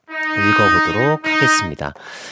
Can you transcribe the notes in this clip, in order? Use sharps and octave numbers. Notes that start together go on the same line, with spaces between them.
D#4
D#4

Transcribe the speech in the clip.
읽어보도록 하겠습니다.